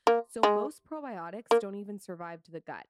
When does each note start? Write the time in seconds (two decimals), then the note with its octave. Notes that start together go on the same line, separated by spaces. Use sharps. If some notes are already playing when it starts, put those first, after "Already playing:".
0.07 A#3
0.43 G#3
1.51 A#3